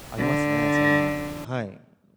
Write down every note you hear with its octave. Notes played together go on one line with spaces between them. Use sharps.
D3